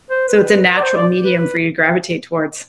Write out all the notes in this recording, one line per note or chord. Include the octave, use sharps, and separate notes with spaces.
C5
B4
D5
C5
D5
B4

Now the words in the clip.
So it's a natural medium for you to gravitate towards.